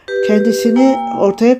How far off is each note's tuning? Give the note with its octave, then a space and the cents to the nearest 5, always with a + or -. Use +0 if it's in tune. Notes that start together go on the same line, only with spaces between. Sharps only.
G4 +0 B4 +0
A#3 +0 G5 +35 E6 +0